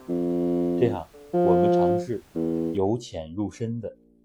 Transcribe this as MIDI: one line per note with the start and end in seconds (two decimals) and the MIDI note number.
0.09 0.93 41
1.34 2.00 53
2.35 2.71 40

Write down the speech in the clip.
这样，我们尝试由浅入深的